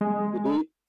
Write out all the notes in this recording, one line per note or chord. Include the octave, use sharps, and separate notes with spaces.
G#3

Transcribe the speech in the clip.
Jadi